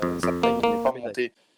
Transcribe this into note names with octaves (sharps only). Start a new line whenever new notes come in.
F2
F2
A#3
A#3